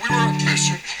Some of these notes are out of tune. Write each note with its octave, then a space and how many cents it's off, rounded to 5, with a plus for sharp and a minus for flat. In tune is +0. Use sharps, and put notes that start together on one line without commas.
D3 +0 F#3 +0 A5 +25